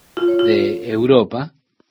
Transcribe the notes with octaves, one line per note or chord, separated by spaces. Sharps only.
F4
C#5
F4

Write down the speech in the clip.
de Europa,